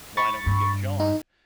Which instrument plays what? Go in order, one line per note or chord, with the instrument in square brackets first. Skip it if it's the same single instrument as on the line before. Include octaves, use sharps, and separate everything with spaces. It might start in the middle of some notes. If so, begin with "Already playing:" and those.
[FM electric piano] B5 C#6 A6
[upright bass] G2
[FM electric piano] D#4